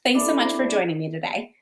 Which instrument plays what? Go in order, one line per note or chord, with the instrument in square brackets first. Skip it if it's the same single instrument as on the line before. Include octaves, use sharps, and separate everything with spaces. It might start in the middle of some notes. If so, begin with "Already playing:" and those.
[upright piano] D4 [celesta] E4 A4 E5 B5 D6
[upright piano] D4
C4
D4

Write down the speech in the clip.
Thanks so much for joining me today.